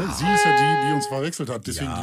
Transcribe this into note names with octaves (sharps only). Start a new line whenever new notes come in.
G#4